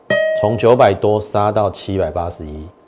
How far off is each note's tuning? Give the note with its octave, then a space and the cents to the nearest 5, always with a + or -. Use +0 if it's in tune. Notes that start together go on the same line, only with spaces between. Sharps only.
D#5 +25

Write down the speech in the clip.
从九百多杀到七百八十一，